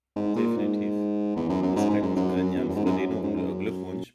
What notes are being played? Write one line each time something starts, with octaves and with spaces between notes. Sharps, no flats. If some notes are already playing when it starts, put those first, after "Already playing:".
G#2
A#2
G#2
E2
F#2
F#2
G#2
G#2
F#2
F#2
F#2
E2
F#2
G#2
F#2
F#2
G#2
F#2